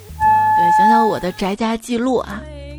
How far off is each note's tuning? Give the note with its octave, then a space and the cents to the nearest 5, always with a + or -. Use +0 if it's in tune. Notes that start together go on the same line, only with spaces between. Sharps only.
A5 -35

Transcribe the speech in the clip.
对，想想我的宅家记录啊，